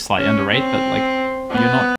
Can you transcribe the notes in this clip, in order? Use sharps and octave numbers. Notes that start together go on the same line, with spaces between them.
C#4
C4
B3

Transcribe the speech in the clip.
slightly underrated, but like you're not